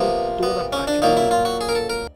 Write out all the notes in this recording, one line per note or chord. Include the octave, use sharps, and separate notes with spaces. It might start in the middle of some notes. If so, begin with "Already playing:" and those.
Already playing: C3 F3 A#3 B3
B3
C#4
D4
A#2 F#3 A#3 D#4
E4
F4
F#4
G#4
A#4
A4
A#4